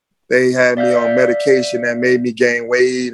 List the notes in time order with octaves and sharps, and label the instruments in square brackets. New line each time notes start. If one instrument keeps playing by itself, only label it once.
[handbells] D5 E5 F5 G6